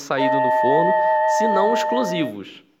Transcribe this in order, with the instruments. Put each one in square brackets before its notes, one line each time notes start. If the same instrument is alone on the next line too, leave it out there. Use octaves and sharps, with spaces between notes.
[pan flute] D#5 [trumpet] A5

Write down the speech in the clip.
saídos do forno, se não exclusivos.